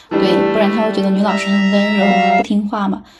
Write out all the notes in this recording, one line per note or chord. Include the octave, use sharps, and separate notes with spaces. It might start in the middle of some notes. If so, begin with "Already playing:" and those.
E3 G3 A3 D4
E5 A#5
F#3 G3 F5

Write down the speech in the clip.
对，不然他会觉得女老师很温柔不听话嘛。